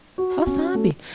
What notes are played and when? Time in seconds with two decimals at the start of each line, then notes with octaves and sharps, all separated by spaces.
0.18 F#4
0.47 C#4
0.75 A3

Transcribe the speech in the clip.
Ela sabe.